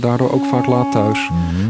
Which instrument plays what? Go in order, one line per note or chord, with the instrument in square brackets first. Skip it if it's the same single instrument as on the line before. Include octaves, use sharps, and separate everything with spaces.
[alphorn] C#4